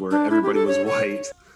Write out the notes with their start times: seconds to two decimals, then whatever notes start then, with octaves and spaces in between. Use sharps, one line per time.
0.11 D4
0.30 E4
0.43 G4
0.54 A4
0.67 C#5
0.86 C#5